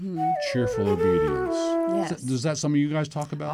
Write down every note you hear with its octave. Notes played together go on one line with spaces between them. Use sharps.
F#5
D5
C#5
B4
A4
G#4
A4
F#4
E4